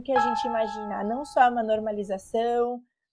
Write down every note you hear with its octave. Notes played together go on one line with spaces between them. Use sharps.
G#5 A5 E6